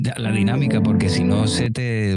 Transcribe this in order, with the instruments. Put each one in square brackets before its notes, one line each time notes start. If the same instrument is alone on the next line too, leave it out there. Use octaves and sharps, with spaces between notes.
[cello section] F2 D3 F3 G3
A3
B3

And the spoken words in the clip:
la dinámica, porque si no se te.